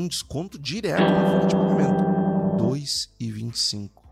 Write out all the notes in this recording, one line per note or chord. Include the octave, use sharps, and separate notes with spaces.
F#2 E3 G3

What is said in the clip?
um desconto direto na folha de pagamento, 2,25.